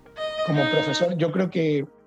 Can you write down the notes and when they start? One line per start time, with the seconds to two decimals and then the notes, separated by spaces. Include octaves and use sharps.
0.17 D#5
0.55 D#4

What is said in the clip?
como profesor yo creo que,